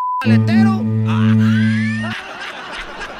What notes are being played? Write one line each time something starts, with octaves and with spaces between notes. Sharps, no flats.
A2
A2
A2